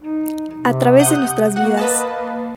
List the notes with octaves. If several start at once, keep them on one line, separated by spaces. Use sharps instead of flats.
D#4
C3
F#5 D#6 G6
A#3 F#4 F#5
B4 D#5 A5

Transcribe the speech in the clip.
a través de nuestras vidas